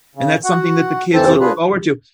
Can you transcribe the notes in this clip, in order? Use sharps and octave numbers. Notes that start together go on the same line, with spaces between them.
C#3
F#4 F#5
F2 E3 C4 A4 C5 A5
D4 F4 G#4 B4